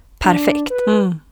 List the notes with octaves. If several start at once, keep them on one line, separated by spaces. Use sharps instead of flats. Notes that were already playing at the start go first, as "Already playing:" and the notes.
D4
B4